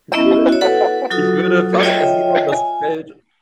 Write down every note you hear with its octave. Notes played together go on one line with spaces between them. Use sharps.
B3 C#4 E4 D#5 E5
F#4 C#5
A4 B4 F#5
F#3 F4 F#4 A4 D#6
F4 C#5 D#5 E5 G5
G#5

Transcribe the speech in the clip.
Ich würde, ich würde fast Simon das Feld